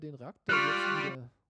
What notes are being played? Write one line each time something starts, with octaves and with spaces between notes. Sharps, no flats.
G3 F4 D5 C#6 F6 F#6